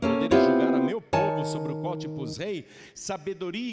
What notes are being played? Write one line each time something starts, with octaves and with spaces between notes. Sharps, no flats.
A#3 C#4 A4
B3 C4 E4 F4 G4 C#5
D#3 C#5 G#5 A5